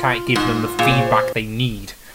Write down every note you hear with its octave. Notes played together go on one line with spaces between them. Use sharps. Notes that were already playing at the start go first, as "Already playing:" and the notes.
Already playing: F4
G#2
A#2 G#4
C#5
C5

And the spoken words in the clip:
can't give them the feedback they need